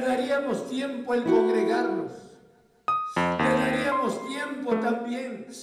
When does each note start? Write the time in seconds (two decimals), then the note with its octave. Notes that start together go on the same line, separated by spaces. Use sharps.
1.25 E4 F#4 G4
2.88 D#6
3.17 F2
3.39 D#2
3.92 C6
4.71 A3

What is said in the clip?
daríamos tiempo al congregarnos. Le daríamos tiempo también